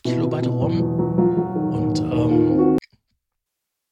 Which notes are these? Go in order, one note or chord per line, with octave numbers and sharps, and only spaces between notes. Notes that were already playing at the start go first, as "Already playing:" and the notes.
B2 E4
B2
B2
E2
F#3
F#3
F#3 F4
F#3
D#3
D#2
D#2
D#2
D#3 F4
C4
F#4